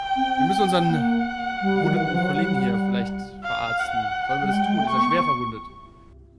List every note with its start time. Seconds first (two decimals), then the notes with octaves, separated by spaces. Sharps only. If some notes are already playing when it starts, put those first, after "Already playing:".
Already playing: G5
0.16 C4
0.89 A#3 F#5
1.61 G3
1.82 D#3
1.95 E3
2.08 F3
2.22 F#3
2.35 G3
3.43 F5
3.80 F#5
4.42 G3
4.53 G#3 G5
4.66 G#3
4.76 A3
4.90 C#6
4.95 A#3
5.01 B3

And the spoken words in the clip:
Wir müssen unseren verwundeten Kollegen hier vielleicht verarzten. Sollen wir das tun? Ist er schwer verwundet?